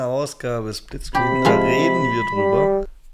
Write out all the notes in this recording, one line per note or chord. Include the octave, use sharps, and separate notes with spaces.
C3 G4 B5
F3 G#3 F5
G3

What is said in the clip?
Ausgabe Splitscreen. Da reden wir drüber.